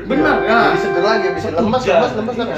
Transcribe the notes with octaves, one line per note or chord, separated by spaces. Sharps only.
F4 G4 G5